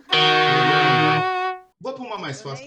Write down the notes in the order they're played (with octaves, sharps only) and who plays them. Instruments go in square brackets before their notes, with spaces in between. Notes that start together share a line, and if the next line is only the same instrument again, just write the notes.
[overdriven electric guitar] D#3 [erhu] F#4